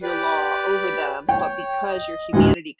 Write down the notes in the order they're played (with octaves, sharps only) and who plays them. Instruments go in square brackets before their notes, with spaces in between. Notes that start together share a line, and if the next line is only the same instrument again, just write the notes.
[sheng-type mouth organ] G4 B4 D5
[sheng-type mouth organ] C#5 [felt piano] G5
[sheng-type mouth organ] D#5
[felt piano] A1 D2 [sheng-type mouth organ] D#5 F#5 G#5